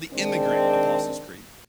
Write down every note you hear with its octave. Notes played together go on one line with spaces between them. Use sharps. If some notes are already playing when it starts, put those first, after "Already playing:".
D#3 G#3 C4 D4